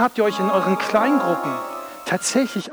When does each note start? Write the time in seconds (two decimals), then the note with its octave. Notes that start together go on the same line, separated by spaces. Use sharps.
0.22 G#3 C#4 C#5 D#6
0.76 G#3 A#4 D6
0.96 C4 C#4 D#4 F4 C#5
1.43 D5 E5 C#6 D#6
1.60 E6
2.16 F6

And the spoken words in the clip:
habt ihr euch in euren Kleingruppen tatsächlich